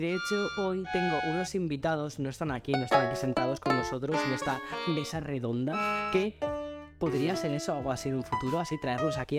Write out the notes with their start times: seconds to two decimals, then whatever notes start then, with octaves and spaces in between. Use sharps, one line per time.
0.13 D6 F6
0.86 F#5 G#5
2.74 F#5
2.91 F#4 C#5 E5 G#5
3.37 E4
3.66 F4 A4
4.12 G#3 D4
4.42 C#5
4.72 A#3
5.73 G#3 E6
6.42 D4
7.06 B2
7.34 E4
8.32 B5
8.98 D#5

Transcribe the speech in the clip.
de hecho hoy tengo unos invitados, no están aquí, no están aquí sentados con nosotros en esta mesa redonda, que podría ser eso, algo así en un futuro, así traerlos aquí